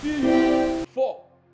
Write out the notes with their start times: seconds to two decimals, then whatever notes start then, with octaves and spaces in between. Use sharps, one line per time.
0.22 C4 E4 G4 D5 G5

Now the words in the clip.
see you four,